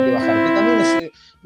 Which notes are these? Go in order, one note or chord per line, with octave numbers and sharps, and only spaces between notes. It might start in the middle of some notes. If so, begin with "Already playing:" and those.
Already playing: C4
E4